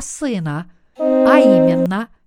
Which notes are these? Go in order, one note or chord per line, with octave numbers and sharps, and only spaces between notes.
C4 D#4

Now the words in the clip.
сына, а именно